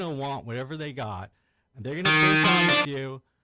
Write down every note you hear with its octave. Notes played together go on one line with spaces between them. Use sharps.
D#3
F3
D4